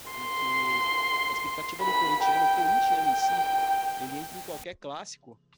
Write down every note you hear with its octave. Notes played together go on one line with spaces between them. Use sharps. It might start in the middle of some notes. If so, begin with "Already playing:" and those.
C6
B5
G5
G5